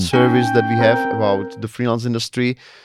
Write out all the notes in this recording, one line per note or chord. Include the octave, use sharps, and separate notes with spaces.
C#4 D#4 G5
C4 A#4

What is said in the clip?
surveys that we have about the freelance industry.